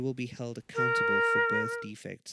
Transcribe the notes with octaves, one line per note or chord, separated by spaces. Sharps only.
A#4